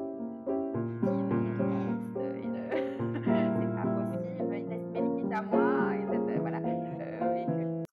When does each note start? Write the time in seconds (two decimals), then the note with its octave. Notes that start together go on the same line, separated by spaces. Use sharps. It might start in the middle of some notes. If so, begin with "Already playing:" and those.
Already playing: C#4 E4 G4
0.18 A#3
0.46 C#4 E4 G4
0.74 A#2
1.02 G3 C#4
1.31 A#2
1.59 G3 C#4
1.87 A#3
2.15 C#4 G4 C5
2.43 A#3
2.70 C#4 G4 C5
2.99 A#2
3.27 G3 A#3 E4
3.55 A#2
3.84 G3 A#3 E4
4.11 F3
4.39 A#3 C#4 F4 A#4
4.67 F3
4.95 A#3 C#4 F4 A#4
5.23 G3
5.51 A#3 C#4 F4 G#4
5.80 G3
6.07 A#3 C#4 F4 G#4
6.35 E3
6.63 A#3 F4 C5 F5
6.91 E3
7.19 A#3 F4 C5 F5
7.48 E3